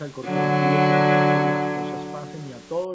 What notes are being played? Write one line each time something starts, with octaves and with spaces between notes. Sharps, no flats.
D3 F#3